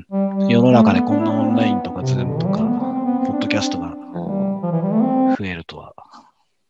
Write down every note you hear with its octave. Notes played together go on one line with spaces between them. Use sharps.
G3
G3
A3
B3
D4
E4
D4
C4
B3
C3
B2
D3
E3
G3
A3
B3
C4
C4
B3
C4
D4
D4
C4
G3
F3
E3
G3
A3
C4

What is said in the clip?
ん、世の中でこんなオンラインとか、ズームとか、ポッドキャストがうん、増えるとは。